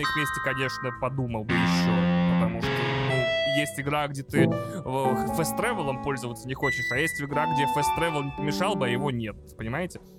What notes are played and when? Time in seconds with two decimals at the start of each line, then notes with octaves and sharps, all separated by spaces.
0.03 C6 D#6 E6 G6 A#6
1.49 F2
2.63 C3 G#4
3.10 E5
4.36 A2 C3 E3
4.52 D5
5.05 A#2 A3 G4 G5
5.29 C#4
6.63 B6
7.33 B3 A5
7.82 F#4 D6
8.38 G3 D4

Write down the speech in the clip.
их месте, конечно, подумал бы еще, потому что, ну, есть игра, где ты фест-тревелом пользоваться не хочешь, а есть игра, где фест-тревел не помешал бы, а его нет, понимаете?